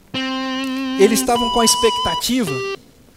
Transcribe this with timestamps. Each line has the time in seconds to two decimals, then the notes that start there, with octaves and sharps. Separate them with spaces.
0.14 C4
1.36 B5
2.48 G4